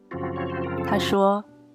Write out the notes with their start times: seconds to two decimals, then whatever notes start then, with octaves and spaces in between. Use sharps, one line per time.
0.11 F#2 C#3 F3 C4 F4 F#4
0.36 C#5
0.50 C5
0.64 A#4
0.78 A4
0.91 F#4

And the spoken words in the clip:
他说